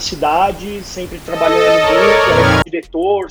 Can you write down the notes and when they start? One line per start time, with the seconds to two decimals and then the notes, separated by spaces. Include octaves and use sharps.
1.26 A4 D#5
1.79 A#4 C#5 D5
2.25 F2 A#2 D#3 B4 F6 G#6